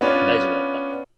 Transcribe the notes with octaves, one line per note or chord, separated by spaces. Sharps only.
B3 C#4 D4 F4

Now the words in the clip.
大丈夫だった。